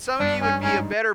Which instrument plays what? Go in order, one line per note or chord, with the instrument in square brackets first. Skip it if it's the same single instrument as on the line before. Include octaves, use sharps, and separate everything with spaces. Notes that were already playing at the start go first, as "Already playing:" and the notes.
[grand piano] G2 [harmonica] D4
[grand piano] G2 [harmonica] C#4
[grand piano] G#2 [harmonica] C#4